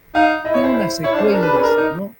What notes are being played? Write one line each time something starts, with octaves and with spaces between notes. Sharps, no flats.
D#4 F5
E4 D#5
C#5
C5
C5
E4 C#5
D4
C5
C#4
D4 A#4
B4
B4
C#4
D4 A#4
D#4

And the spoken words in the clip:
tiene una secuencia, ¿no?